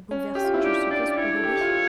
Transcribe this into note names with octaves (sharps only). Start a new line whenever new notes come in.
C#4
G4
F4
E4
D4 G4
D4 D5
D5
E4 C#5
A4
G4
F4
G4